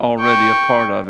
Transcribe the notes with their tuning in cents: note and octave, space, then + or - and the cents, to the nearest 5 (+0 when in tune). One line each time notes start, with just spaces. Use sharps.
G5 +0 C#6 +0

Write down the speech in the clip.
already a part of